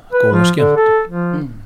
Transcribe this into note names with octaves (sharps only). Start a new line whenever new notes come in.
B4
F3
D3
A4
F3